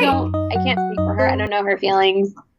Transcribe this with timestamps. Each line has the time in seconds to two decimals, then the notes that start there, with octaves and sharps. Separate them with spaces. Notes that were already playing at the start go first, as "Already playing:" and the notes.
Already playing: F#3
0.12 F#2 D#4 D#5
0.34 D#4 D#5
0.55 F#3 F#4 F#5
0.77 F#4 F#5
0.97 F#2 D#4 D#5
1.19 C4 C5